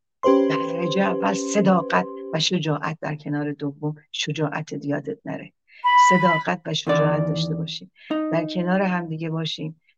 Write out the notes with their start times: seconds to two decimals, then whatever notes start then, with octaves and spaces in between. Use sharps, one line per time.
0.23 C#4 G4 B4 C5 C6
5.83 B5
6.87 E2 D#3 D5
8.11 D#4